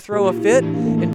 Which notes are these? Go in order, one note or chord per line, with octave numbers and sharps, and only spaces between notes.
A#2 G4
F4
E4
A2 E3 G4
D4
A#3
A2 E3 A3